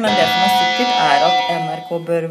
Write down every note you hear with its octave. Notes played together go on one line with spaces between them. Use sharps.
C5 F#5